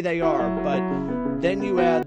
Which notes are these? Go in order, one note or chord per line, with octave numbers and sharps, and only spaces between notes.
E4 F#4
F#3
F#3
F#3
C#3
B3
C#3
C#3
B3
B3 F#4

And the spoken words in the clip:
they are, but then you add